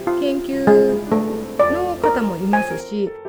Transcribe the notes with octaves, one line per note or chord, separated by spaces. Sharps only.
F4
G#3
A3
D5
A#4
G#5